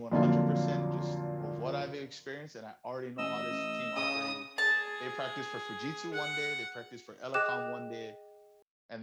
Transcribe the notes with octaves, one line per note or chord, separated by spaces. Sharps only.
F2 A#2 D3 F#3 A#3 F4
A1 D#5 E6
A1
C#3 D#6
G#4 A5
F#5
G#4 D#5 G5 D6 F#6 E7